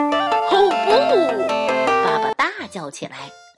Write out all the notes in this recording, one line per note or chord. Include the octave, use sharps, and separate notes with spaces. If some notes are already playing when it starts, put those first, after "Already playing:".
Already playing: D4
D5 E5
G5
A4 F5
F5
G3 G5
A3 F5
F5
C3
F5
F3
E5
C3
E5
A3 D5
C3 C5
G4 A#4
A3
A4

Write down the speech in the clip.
哦不！爸爸大叫起来。